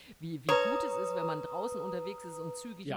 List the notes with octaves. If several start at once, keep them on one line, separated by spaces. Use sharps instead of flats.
B4 C#5 A#5 D#6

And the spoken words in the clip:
wie, wie gut es ist, wenn man draußen unterwegs ist und zügig Ja.